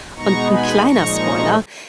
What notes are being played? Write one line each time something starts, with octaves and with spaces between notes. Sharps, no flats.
B2 G#3 B3 D#4 A#5 C#6
G#5 B5
A#2 F3 G#3 D#4 A#5 C#6